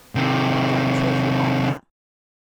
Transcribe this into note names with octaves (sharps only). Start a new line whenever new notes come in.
C3 D#3